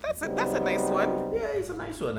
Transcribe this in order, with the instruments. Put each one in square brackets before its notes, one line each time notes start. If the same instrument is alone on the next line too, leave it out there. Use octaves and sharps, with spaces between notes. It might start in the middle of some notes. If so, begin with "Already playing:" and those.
[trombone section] C#3 F#3 G3 B3 C4 D#4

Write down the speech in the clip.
That's a that's a nice one. Yeah, it's a nice one.